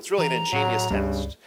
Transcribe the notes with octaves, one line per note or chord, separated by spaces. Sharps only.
E3 A#5
A2 F#3
C#2 G2 C#3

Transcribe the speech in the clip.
It's really an ingenious test.